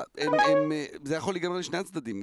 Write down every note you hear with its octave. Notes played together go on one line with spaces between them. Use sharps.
G5
B4
D#5
G#5
C#5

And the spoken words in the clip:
הם, הם, זה יכול להיגמר לשני הצדדים.